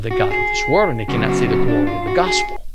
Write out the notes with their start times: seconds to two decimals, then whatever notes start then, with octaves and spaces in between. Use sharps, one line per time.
0.11 F#4
0.31 G#4
1.08 C#3 F#3 B3 F#4
1.29 F#4
1.48 F#4
1.68 D4
1.87 F4
2.07 F#4
2.26 G#4